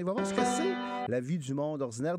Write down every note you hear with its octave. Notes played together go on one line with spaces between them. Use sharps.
G3
B3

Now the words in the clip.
Il va voir ce que c'est la vie du monde ordinaire.